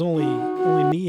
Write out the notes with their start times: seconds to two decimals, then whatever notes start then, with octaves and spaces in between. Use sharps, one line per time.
0.15 D#4 F#4
0.57 F#4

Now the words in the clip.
only only knee